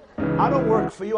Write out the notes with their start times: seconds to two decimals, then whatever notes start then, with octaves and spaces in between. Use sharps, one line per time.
0.18 C#2 C#3 E3 D#4
0.50 E4
0.73 F#4